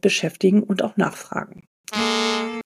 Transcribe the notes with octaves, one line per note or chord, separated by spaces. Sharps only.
G#3 A#3 A4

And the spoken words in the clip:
beschäftigen und auch nachfragen.